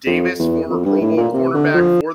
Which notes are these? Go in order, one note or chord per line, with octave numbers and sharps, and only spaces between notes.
F2
E2
F2
G2
A2
A#2
C3
D3
F3